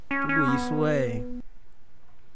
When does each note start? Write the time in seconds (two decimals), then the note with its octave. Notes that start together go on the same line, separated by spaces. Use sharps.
0.11 C#4
0.29 C#4
0.48 B3